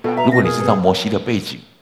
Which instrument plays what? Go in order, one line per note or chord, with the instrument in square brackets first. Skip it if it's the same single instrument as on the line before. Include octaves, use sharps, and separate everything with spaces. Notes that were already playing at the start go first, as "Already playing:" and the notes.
[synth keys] B2 [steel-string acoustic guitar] F4 [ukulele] A4 G5
[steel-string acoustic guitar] B4 [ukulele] E5 [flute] A#5
[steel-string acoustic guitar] F4 [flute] A#6
[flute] G#4 [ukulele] A#4
[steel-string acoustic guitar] G2 C4 A4